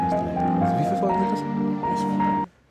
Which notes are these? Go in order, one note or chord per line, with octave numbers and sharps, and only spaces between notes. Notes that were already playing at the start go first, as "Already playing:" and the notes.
Already playing: G2 F3 C4 G#5
D#5
G5
F5
D#5
D3 G3 A#3 D4 A#5
A#5
A#5